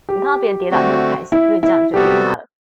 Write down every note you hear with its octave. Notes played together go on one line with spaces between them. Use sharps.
G4
D3 A3 C4 F#4
E4
E4
C3 G3 B3 F#4 G4 A4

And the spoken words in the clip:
你看到别人跌倒，你会很开心，因为你这样就赢他了。